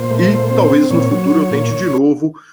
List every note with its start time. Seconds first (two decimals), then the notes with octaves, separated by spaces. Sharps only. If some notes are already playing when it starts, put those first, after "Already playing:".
Already playing: A#2 C5
0.11 A3
0.31 A#2
0.51 C4
0.71 C4
0.90 A#2 C#5
1.11 F#3
1.31 F#3
1.51 A#2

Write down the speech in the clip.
e talvez no futuro eu tente de novo.